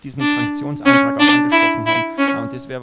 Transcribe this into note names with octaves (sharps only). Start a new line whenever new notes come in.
D4
C#4
D4
E4
E4
C#4